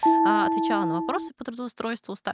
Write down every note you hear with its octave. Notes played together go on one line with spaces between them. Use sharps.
E4 A5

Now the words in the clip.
э, отвечала на вопросы по трудоустройству,